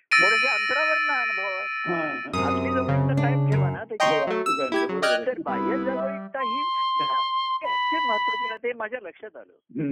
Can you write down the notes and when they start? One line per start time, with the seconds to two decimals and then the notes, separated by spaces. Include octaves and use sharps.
0.11 E6 A6 A#6 D7 D#7
2.33 F#2 C3 D#6
2.88 C#3
3.17 D4
3.52 F#2
4.00 D#5 G5 A#5 C6 C#6
4.27 F#3 A3
4.46 E6
4.72 E4 G4 G#6
4.89 F#3
5.02 D5 D#5 G5 F6 F#6 G#6
5.47 C2 B3 E4
5.96 G3 E5
6.37 C6
7.64 B5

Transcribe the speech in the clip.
थोड्याशा अंतरावर ना अनुभवा. आतली जवळीकता कायम ठेवा ना त्याच्यामध्ये. नाही, बरोबर तर बाह्य जवळीकता ही महत्वाची ते माझ्या लक्षात आलं.